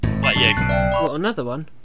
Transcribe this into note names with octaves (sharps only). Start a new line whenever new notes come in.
G#1 A2
C#6 A6 C7
G2 C#3 G3 A5
B1 C#3 F#6 C7
D5 E5 G5
D5 B5 C#6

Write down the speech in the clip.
what about you? What another one?